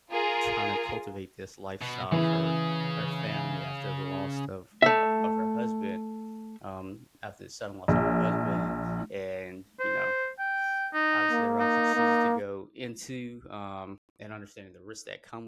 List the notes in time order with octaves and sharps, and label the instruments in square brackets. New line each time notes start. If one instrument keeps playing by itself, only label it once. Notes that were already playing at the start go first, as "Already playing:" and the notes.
[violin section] F4 G#4 A#4
[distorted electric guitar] B2
[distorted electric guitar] C#3 G#4 [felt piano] E3
[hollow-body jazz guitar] A3 E5
[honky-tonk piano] A#1
[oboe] C5
G5
D#4
[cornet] A#3
[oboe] D#4
[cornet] A#3